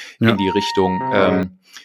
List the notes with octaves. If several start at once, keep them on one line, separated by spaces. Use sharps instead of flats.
A#5
C3
G#2 D3 C#4 D#5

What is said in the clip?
ja. in die Richtung ähm,